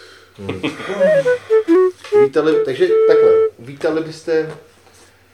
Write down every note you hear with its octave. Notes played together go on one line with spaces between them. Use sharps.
C#5
D#5
C#5
B4
A4
E4
F#4
G#4
A4
A4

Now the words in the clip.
Hmm. Uvítali, takže takhle, uvítali byste,